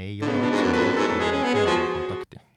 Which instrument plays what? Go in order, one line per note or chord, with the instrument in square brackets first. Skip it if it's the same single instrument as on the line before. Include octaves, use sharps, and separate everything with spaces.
[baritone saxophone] D3
[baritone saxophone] C#3 [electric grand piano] B3
[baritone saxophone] B2
[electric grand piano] D4
[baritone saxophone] G#2
[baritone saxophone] F#2 [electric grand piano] F#4
[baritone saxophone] F2 [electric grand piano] B4
[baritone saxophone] F#2
[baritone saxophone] G#2 [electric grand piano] A4
[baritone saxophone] A2
[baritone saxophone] G#3 [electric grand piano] G#4
[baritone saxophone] C#4
B3
[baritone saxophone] G#3 [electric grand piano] G#4
[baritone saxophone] F3 [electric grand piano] F#4